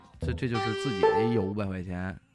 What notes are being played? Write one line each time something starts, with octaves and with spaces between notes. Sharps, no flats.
E2
G4
A4 A5